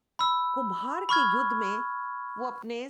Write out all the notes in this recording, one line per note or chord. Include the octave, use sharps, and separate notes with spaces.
B5 E6
B5 C#6 F6 G#6